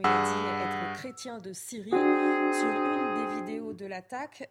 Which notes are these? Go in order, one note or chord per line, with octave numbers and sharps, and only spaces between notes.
G2 G#4 F#5 E6
C4 D4 D#4 F#4 G#4